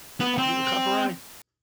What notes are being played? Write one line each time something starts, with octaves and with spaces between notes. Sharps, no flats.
B3
C4